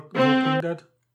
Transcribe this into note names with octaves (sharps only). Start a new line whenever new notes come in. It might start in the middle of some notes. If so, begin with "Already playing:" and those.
C4